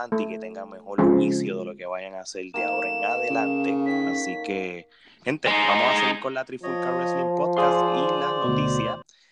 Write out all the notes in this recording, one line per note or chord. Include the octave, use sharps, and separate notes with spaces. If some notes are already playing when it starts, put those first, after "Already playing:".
A3
C#3 F3 G#3 C4
D#3 A3 A#3 E7
C#3
D#3 C#5 B6
G#3 D#4
F3 C#5 D#5
G#4 C5 D5 F5 C6
D2 B2